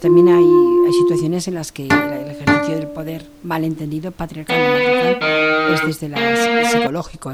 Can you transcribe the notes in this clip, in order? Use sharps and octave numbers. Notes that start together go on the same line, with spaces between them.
F4
D4
D4
B3
D#3
A#3